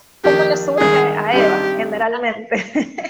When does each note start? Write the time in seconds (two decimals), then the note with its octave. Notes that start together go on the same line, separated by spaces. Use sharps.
0.25 F2 D#3 A#3 C#4 G4
0.79 G#1 G2 D#3 G#3 G#4
1.34 G#1 G2 G3 C4 D#4 G4